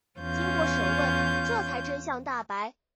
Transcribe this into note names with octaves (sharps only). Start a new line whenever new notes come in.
E2 C#4 F4 G6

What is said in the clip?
经过审问，这才真相大白。